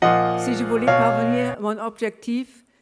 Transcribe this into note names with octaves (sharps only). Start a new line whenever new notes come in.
A#2 F3 D#5 F#5
B2 C#5 F5